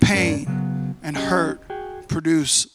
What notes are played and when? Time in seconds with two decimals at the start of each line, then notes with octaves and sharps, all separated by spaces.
0.13 F2 G#2 C#4 F#4 A#4 D5
0.47 C#3 F#3 B3
1.15 F#3 C#4 G4 G#4 D#5
1.70 F#4 G#4 G5